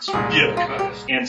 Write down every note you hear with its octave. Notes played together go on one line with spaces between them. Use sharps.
G4
C2 A#2 G#3 G#4
F4
G4